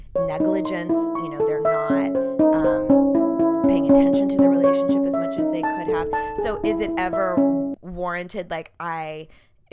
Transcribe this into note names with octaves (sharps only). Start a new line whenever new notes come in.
C#5
D#4
C6
E4
C#6
A4
E5
C#4
C5
D#4
C5
C#4
E4
E4
C#4
C#4
C#4
C#4
C#5
C#4
E5
D#4
A5
A4
A5
G#4
E4
E4
E5
C#4